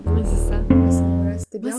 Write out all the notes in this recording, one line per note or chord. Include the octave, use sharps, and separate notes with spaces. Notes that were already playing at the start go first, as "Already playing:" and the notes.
E2
D#1
F2 C4